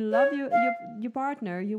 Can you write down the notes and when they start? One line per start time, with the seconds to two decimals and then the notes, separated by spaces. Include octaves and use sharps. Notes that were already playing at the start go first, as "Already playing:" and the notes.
0.12 C#5
0.52 F5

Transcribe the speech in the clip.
love your, your your partner, your